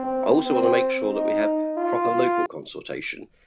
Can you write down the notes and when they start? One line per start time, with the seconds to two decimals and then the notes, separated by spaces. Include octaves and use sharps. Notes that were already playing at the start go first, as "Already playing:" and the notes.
Already playing: C4
0.46 C4
1.11 D#4
1.77 F4